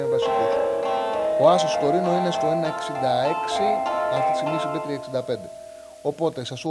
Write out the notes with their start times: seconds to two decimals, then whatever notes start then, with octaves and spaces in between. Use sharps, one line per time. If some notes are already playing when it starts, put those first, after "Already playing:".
Already playing: A#4
0.12 C5
0.22 A3 C4
0.32 C#5
0.52 E3 D5
0.83 A3 C4
1.13 E3 D#5
1.43 A3 C4
1.74 E3 F5
2.04 A3 C4
2.34 C4 E5
2.65 F4 A4
2.94 C4 F5
3.25 F4 A4
3.51 F5
3.55 C4 E5
3.86 F4 A4 D#5
4.16 C4
4.46 F4 A4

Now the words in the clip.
με βασικούς. Ο Άσος του Τωρίνο είναι στο 1,66, αυτή τη στιγμή συμπέτρια 65. Οπότε, σα σου